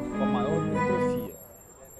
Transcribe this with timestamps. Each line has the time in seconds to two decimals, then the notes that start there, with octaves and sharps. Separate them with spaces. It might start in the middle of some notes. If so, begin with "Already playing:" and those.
Already playing: B2 G3 D4
0.12 G#3 G#4
0.44 G#2 D#3 G3
0.75 B3 B4